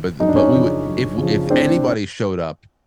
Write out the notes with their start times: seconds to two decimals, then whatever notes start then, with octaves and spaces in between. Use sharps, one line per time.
0.20 F#2 D#4
0.29 D4
0.36 C#4 D#4
0.53 C#3 F3
0.85 F#2
1.17 C#3 F3
1.50 A2 C4 D4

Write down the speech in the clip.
But but we would if if anybody showed up